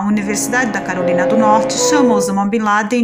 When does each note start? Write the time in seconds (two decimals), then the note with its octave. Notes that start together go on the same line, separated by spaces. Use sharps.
0.12 E2 G#2 C#3
0.99 C3
1.78 B4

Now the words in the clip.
Universidade da Carolina do Norte, chama Osama Bin Laden